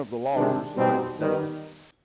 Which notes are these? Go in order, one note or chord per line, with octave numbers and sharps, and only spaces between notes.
C3 D#3 G#3 D4
B2 G3 C4 D#4 G4
D#3 G3 B3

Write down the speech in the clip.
of the lawyers, his name was David,